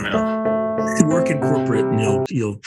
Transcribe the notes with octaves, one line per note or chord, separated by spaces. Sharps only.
A3
A3
A3
C4
C3
G3
C3